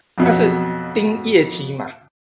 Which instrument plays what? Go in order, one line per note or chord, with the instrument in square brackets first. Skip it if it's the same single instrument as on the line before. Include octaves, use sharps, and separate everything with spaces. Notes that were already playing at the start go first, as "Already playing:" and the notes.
[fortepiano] F2 B2 F#3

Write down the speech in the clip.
它是。盯业绩嘛，